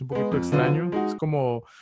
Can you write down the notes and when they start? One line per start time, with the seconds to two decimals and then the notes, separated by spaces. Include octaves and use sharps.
0.12 G#3 B3
0.31 F2
0.52 D3 F#3 B3 F4
0.72 F3
0.92 G#3 D#4 F#4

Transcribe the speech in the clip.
un poquito extraño, es como,